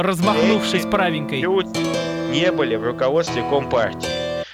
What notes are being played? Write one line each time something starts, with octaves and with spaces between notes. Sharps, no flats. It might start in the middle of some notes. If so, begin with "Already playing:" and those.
A2 F3 C5 D5
E2 C#3 E3 D5
C#5
C5 D5
E2 B2
C5 D5